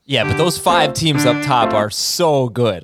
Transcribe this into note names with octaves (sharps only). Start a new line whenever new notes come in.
D3 G4
A3 C4 F4 C5
D3 D4
A3 C4 F4 C5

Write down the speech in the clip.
Yeah, but those five teams up top are so good.